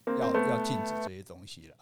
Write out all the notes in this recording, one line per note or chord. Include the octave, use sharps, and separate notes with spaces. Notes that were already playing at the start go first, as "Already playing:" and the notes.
A#3 C4
C4
A3 B3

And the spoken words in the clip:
要要禁止这些东西了。